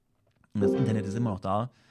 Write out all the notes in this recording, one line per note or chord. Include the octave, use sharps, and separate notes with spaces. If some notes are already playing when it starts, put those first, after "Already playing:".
G3 C4 G4 A#4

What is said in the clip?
Und das Internet ist immer noch da.